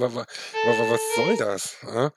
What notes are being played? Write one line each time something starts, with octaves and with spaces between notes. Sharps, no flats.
A4
A#4